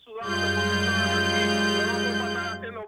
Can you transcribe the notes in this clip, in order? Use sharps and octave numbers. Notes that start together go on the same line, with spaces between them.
F#2 G3 G#3 F4 G6